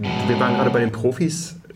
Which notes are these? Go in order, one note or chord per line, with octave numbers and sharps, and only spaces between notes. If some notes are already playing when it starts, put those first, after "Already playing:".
C#2 B2